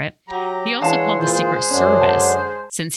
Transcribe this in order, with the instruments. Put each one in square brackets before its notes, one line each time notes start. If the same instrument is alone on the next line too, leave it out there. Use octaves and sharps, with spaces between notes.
[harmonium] F#3 [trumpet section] G4 A#5
[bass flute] E3 [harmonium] G#3 [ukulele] D4 F5 A5 [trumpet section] C#5 F#5 C6
[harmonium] A#2 F4 [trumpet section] G#3 G#4 C5
[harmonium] F#2 D3 D4 [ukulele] C#4 [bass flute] C#5
[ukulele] A5